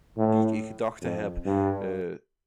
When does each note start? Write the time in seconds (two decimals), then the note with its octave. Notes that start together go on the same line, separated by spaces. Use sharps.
0.17 A2
1.02 F2
1.45 G2